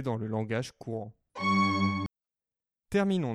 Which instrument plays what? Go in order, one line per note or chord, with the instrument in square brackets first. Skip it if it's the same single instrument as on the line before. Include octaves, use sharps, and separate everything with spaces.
[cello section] G2 [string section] C#6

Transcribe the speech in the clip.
dans le langage courant. Terminons